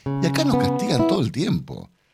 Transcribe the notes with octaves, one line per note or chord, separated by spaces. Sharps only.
C#3
B3
E4